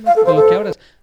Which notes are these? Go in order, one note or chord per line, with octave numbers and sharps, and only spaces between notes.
F5
A4
C5
A4